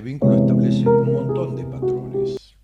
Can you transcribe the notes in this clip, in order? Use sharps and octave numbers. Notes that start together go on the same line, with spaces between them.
C3 E3 G#3 B3 C#5
A#4
A#4
G#4
F#4
G4